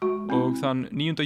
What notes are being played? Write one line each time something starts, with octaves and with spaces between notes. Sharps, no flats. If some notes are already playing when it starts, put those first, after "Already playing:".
G#3 F#4
C4 E4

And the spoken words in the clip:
og þann 9.